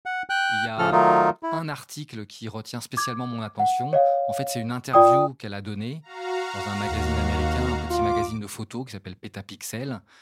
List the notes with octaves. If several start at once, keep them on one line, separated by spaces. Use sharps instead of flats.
F#5
G5 F#6
C#3 F3 A4 F6
D#3 F#3 A3 D#4 F4
E4
D6 G#6
F#5
C#5 D#5 F5
F4 D5 G5 D#6
F#4 F5 A#5
D#2
F4 D6